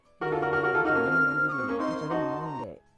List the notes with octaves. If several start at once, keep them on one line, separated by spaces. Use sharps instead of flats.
F#4 A#4
F4 A4
F#4 A#4
F#4 A#4 F6
F#4 A#4
F4 A4
D#4 F#4 F6
A#3 C#4
C4
D#6
C#6
C4
A#3 C#4
C4 D#4 C6
D#4 F#4 A5 A#5
C6
A#5